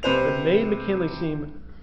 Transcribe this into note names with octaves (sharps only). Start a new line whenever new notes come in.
C3 B4 C5 F7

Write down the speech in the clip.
that made McKinley seem